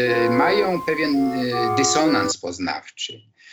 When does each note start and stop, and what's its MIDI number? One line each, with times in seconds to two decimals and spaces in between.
0.01 0.63 61
0.01 0.63 65
0.01 0.63 69
0.01 0.63 71
0.71 1.10 84
1.12 1.41 66
1.12 1.41 67
1.12 1.41 69
1.12 1.41 77
1.51 2.02 65
1.51 2.02 68
1.51 2.02 78
1.51 2.02 86
2.03 2.29 63
2.03 2.29 67
2.03 2.29 71
2.03 2.29 74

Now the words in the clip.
mają pewien dysonans poznawczy